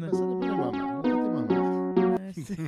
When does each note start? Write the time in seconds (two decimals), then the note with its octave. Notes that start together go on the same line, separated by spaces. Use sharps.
0.12 F#3
0.42 C#4
0.58 F#4
0.73 C#4
1.04 B3 D#4
1.50 F#3 C#4
1.96 F#3 A#3